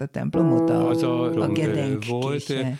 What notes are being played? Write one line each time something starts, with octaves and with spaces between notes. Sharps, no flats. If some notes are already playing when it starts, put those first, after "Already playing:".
E3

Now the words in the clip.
a templomot? A, az a, a volt,